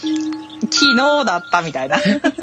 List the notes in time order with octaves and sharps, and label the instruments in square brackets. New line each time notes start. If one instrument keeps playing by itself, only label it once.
[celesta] D#4
F6
D5